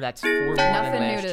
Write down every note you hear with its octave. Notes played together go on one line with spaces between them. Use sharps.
B3 E4 G#4 A#6
E4 C#5 G5 A5 G6 B6